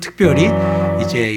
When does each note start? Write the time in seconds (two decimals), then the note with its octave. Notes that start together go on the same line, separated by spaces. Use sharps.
0.24 F#2 E3 F#3 D5